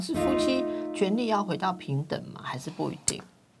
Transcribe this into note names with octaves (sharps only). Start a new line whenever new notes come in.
A3 D#4 F4